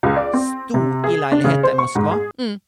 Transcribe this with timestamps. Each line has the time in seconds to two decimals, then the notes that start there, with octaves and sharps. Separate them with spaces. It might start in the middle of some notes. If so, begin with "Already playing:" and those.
0.03 C#2
0.16 D5
0.33 C4
0.74 C3
1.04 G#4
1.32 D4
1.44 C#3
1.63 C5
1.78 C#6
1.95 G#2
2.11 G#4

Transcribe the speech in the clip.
sto i leiligheta i Moskva Mm.